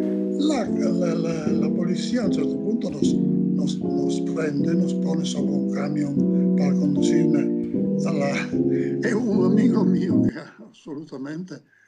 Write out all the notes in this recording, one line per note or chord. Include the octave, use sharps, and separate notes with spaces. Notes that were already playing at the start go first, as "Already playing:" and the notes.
Already playing: G3 B3 D#4 F#4
F3 A3 C#4
E3 G3 A#3
E3 G#3 C4 E4
D#3 F#3 A#3 C#4
F3 G#3 C#4 F4
F#3 B3 E4
G3 B3 E4
F#3 B3 E4
F3 A#3 D4 F4
D#3 G3 B3
C#3 E3 G#3 C4 F4
C#3 F#3 A#3 C#4
A#2 G3 C4 D#4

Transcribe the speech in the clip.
La, la, la, policía a un certo punto nos, nos, nos, prende, nos pone sobre un camión para conducirme a la... E un amigo mío que absolutamente